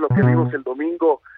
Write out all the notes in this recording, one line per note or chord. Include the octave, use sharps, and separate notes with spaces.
B2
G3
B2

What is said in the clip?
lo que vimos el domingo